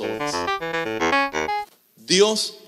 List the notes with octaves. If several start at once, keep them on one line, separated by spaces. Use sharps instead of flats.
A2
D3
F2
G4
E3
E3
A2
E2
C#4
D#2
G#4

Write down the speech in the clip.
obras. Dios